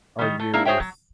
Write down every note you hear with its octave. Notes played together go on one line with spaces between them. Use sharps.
D#3 G3
A3
A#3 D4 E4
F#4 G#4 C5 C#5 E5 G5
F#3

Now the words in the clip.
our year with